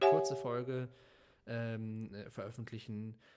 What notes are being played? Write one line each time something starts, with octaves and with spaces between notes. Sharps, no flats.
G4 C#5 E5 F#5 G#5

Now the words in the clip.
kurze Folge ähm, äh, veröffentlichen,